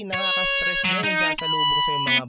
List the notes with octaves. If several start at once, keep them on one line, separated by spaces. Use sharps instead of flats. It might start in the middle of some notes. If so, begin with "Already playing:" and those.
C#5
F#3
D#4
B5
B3